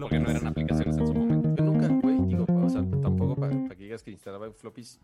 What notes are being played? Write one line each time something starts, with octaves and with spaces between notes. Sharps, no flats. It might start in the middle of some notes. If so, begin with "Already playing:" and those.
D#2
D#2
D#2
D#2
D#2
D#2
A#3
A#3
D#3
D#3
D#3
A#3
C4
C4
F#2
F3
F3
C4
F#2
C#3
F#2
C#3
C#3
C4